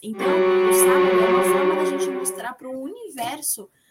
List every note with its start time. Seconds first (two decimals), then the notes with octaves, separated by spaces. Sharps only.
0.16 F#3 G3